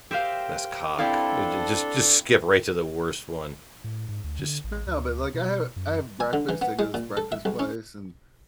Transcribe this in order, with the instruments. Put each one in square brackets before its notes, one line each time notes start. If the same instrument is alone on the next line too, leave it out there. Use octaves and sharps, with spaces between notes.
[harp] G4 F5 [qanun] A#4 C5 E5 [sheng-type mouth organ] G5
[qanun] C4 E4 D5 [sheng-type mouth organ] D4 A4 [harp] F5
[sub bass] A2
G#2
D2
D3
A1
D2
B2
F#2
[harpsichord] G#5
D3
E3
B3
G#3
A#2
A4
E5
B1
C#4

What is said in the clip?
Best cock. Uh, just just skip right to the worst one. Just No, but like I have I have breakfast. I go to this breakfast place, and